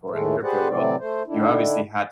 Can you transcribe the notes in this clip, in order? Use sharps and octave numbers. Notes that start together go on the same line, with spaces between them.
D#2 A2 G#3 A3
G4 G#4 B4 C5 D5 F#5
A2 C3 E3 F#3 C4 D5
A3 C5
D3 D#3 D4 E4